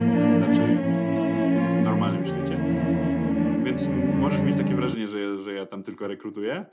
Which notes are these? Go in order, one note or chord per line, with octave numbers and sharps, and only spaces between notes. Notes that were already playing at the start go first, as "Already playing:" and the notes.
Already playing: A2 F3 A#3
D4
D4
A2 F3 A#3 C#4 E4
F4
F4
E2 D3 F3 A#3 C#4 G4
E4
D4
F2 D3 G3 C#4 D4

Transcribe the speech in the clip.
raczej w normalnym świecie. Mhm. Mm, więc możesz mieć takie wrażenie, że, że ja tam tylko rekrutuję.